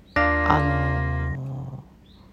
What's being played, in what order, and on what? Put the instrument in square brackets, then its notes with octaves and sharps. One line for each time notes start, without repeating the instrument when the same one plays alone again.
[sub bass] D#2 [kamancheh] A#3 F4 [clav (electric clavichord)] D4 F5 [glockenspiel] A#6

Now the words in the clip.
あの